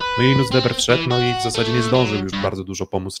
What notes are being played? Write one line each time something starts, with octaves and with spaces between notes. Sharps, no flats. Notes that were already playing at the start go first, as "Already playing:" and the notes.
B4
C4
E3
F#4
A3
F#3
G2